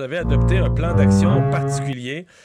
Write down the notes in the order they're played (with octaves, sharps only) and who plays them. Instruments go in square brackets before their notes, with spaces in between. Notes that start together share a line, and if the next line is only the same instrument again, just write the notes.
[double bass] A#1
G2
C#3